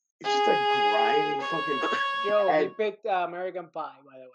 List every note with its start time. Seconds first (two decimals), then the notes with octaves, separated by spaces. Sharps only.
0.24 G#4
1.41 C#5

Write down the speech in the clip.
it's just a grimy fucking. Joe, he picked uh, American Pie, by the way.